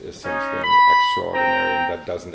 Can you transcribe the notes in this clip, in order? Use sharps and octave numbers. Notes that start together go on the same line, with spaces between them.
C#4 D#4
B5
C4 G5 A#5